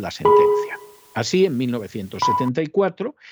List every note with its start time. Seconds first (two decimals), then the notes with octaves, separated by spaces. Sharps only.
0.25 G#4 B5
2.22 B5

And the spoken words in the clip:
la sentencia. Así, en 1974,